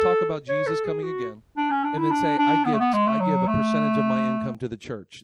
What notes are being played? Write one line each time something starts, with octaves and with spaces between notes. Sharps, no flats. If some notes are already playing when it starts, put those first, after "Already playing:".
Already playing: A4
C#5
A4
G#4
F#4
D4
C#4
D4
E4
D4
D4
B3
A3
B3
G#3
A3
F#3
A3